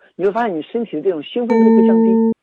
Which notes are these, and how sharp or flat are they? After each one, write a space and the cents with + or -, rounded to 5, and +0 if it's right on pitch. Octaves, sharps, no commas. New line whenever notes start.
A3 +45 A4 +45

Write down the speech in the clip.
你会发现你身体的这种兴奋度会降低。